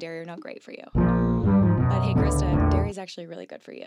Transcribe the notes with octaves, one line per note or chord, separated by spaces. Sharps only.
A#1 A#2 F3
G2 G3
G#2 F3
F#2 B2
C#2 A2 D3 B3
A#1 E2 A2 D3